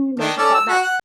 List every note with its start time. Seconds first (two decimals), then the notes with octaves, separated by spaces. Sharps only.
0.19 D#3 D4
0.38 C#4 A4 D5
0.54 E6
0.68 F#4
0.82 F#5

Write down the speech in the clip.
โดยเฉพาะแบบ